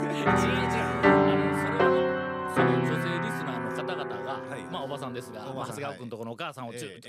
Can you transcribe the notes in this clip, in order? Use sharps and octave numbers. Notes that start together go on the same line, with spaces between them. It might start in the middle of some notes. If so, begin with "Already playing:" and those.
Already playing: D3 A3 D4
E2 B2 G3
F#2 D3 G3 D4 G4
F#3 C4 F#4 C5
C3 E3 B3 F#4